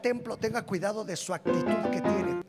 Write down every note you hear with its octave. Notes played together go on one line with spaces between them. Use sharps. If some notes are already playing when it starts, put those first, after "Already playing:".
F3 B3 C5
G#3 F4 E5
B3 D5 G5
F2 G#3 D#5
F3 F4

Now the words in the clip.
templo, tenga cuidado de su actitud que tiene